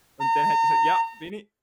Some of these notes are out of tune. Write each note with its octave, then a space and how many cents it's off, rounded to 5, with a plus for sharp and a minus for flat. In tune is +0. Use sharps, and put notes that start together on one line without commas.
A#5 -35